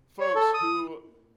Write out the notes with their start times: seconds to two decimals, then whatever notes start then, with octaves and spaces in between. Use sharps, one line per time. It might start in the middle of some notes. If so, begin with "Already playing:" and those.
0.20 C#5
0.35 A4
0.54 D#6